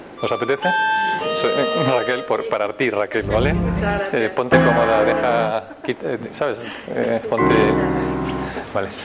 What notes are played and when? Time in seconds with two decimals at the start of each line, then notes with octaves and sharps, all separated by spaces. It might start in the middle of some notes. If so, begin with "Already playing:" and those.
0.20 D6
0.61 A5 G6
1.22 A#4 D#5
3.21 G#1 D2 G#2 F3
4.52 D2 E3 C4 G#6
7.38 C2 D#3 C#4 F#4 C6 B6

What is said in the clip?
¿Os apetece? Eh, Raquel, por, para ti, Raquel, ¿vale? Eh, ponte cómoda, deja, ¿sabes? ponte. Vale.